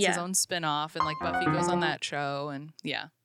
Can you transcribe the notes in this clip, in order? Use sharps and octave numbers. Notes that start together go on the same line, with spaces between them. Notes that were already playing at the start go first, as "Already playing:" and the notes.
C6
F2
F#5
D#3
F3
F3